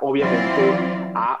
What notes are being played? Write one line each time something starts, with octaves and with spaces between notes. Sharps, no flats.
E3 F#3 C4 E4 F4 D5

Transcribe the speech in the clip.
obviamente, a